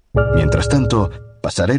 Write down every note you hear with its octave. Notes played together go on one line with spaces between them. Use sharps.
C2 A2 G#4 D5 F6